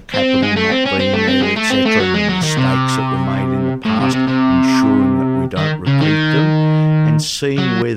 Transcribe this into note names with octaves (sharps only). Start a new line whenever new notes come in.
C4
G#3
A3
C4
C#4
C4
A3
C4
G#3
A3
C4
A3
F#3
G#3
F#3
D#3
C3
A2
C3
C3
C3
D#3
C#3
D#3
F#3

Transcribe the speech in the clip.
capital not being there, etc., and the mistakes that were made in the past, ensuring that we don't repeat them, and seeing where